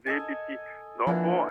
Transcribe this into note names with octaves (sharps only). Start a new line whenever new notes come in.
A4 D#5 G#5
D3 E3 F3 A#3